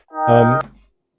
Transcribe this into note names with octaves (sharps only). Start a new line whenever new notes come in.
D#4 A#4 D#5 G5